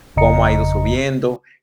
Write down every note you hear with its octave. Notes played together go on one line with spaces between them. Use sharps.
G1 F2 C#3 D#5 A#5 C#7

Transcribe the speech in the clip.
Cómo ha ido subiendo,